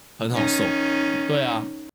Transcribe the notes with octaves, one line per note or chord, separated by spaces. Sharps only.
D#3 C#4 D#4